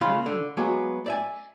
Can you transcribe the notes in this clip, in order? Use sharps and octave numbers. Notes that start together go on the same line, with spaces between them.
C#2 C#3 F4 F5 B5 C6
D3
F#3 G#3 A#3 B3 F#4 G#4
D5 E5 G#5